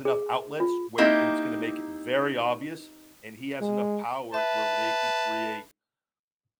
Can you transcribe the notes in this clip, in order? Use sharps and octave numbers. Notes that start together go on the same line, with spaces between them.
G#4
F4
A#3 C4 D#4 E4 G4
G#3
B4 E5 A5